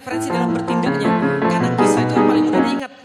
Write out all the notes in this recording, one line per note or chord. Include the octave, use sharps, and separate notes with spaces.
A2
F3 A#3
A2
F3 A#3
C#3
F3 A3
C#3
F3 A3
B2
G3 B3 D#4 G#4
B2
G3 B3 D#4 G#4
D#3
F#3 A#3 C#4